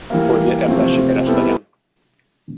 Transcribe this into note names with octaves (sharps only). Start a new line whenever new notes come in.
E3 G3 A#3
C3 F3 A3 C4
G3 B3 E4 A4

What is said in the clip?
hogy ebben sikeres legyen?